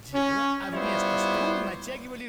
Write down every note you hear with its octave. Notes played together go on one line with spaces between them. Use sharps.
C#4
G3 B3 E4 F4 C5 C#5